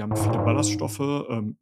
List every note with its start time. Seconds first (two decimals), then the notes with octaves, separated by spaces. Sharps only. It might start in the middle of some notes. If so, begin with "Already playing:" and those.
0.11 A2
0.20 G#2
0.29 A#2
0.38 G#2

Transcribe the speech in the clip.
haben viele Ballaststoffe, ähm,